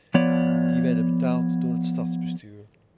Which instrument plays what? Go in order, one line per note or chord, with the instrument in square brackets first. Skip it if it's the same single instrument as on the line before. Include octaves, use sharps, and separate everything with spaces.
[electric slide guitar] F3 B3 C#5 D5